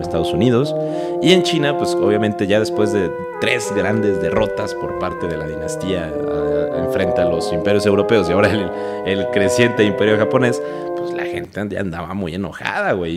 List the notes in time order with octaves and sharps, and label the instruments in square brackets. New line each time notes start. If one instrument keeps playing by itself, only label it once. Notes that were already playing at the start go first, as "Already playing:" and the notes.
Already playing: [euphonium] F3 [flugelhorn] C4
[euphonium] D#3 [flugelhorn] D4
[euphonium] F3
[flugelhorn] F4
[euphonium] F3
F3
F3
[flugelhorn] B4
G#4
[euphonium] G3 [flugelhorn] B4
[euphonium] F3
[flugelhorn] C5
[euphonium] D#3 [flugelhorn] B4
[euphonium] D#3
[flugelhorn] D5
[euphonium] D3
[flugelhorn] C5
[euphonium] C3 [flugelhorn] D5
[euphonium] B2
[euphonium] G#2 [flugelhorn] C5
[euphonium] G#2
[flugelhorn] G#4
[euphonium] G2
[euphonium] G#2 [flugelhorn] B4
[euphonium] B2
[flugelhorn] B4
[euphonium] C3
[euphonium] D3 [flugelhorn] C5
[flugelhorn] C5
[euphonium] F3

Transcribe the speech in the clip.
Estados Unidos. Y en China, pues obviamente ya después de tres grandes derrotas por parte de la dinastía a- a- enfrente a los imperios europeos y ahora el, el creciente imperio japonés, pues la gente ya andaba muy enojada, güey.